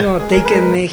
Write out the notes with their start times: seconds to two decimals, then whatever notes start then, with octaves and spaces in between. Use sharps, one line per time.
0.19 G#3 G#4
0.32 A#4
0.36 G#4
0.45 B4
0.52 G#3 A#4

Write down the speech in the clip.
digo, Take en México.